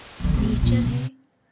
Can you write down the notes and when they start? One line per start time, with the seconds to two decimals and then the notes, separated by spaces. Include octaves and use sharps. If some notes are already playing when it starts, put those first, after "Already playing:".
0.20 D#3
0.24 D3
0.34 C3
0.44 A#2
0.53 C3
0.63 A#2
0.81 C3